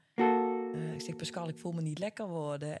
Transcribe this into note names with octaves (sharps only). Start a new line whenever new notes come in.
A#3 F#4 A4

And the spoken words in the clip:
eh, ik zeg, Pascal, ik voel me niet lekker worden.